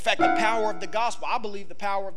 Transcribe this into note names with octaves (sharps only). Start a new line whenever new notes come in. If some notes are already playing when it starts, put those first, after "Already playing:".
E4 F5 F#5